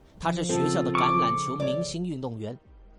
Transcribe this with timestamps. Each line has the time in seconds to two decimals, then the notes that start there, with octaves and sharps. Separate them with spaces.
0.23 F3
0.49 C#3 F3 C4 A4
0.95 C#6 D6
1.60 C#5 D5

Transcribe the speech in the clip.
她是学校的橄榄球明星运动员。